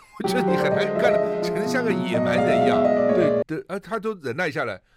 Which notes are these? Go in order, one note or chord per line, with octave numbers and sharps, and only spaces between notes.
F#3 G4
F#4
D3 C5
D5
G#3 D#5
F3 E5
D#5
E5
G#3
F3
B2
F#3
B2 D#5
D5
G#3 F5
E5
B2 F5
E5
G#3 D#5
D5
A#2 C#5
D5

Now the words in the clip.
我觉得你很难看到，简直像个野蛮人一样。对的，啊他都忍耐下来。